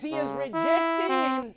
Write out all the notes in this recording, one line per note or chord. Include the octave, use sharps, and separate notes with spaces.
C#3
E4
C4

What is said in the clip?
he is rejecting and